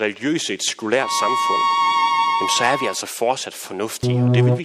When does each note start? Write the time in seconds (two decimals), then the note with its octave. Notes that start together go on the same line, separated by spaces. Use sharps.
1.03 A#5 C#6
4.03 B2